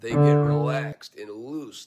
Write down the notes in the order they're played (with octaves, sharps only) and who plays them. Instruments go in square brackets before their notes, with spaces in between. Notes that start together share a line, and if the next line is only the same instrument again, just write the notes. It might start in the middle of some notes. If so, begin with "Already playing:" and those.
[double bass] D3